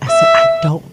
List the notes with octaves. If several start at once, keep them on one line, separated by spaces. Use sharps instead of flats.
E5